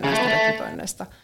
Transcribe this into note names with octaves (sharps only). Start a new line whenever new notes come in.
C#3
A3
B3
A3